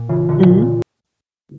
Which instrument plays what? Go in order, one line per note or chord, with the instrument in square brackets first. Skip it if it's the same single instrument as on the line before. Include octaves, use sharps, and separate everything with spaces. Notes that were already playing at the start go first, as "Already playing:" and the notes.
Already playing: [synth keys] A#2
[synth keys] C#3 E3 [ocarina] F4
[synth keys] A#2 D3
A#2